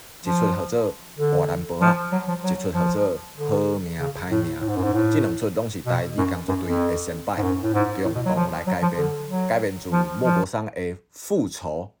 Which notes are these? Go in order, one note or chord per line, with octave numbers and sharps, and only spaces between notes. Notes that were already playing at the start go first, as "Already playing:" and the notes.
F3
D3
F3
F#3
F3
F#3
F3
D3
C#3
A2
A2
G#2
F#2
G#2
A2
B2
F#2
F#2
F2
G#2
F#2
A2
G#2
A2
B2
F#3
F3
F#3
F3
D3
F#3
F3
F3